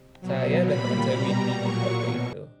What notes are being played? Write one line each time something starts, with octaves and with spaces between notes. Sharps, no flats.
B2 F#3
A#2 G3 B5
B2 G3 A#5
A#2 F#3 C#6
B2